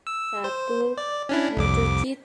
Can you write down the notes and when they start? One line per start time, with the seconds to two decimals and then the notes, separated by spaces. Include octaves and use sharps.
0.07 E6
0.44 C5
0.98 D5
1.29 C#4 D4 E4
1.57 C2 F2 D6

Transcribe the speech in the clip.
1. Mencuci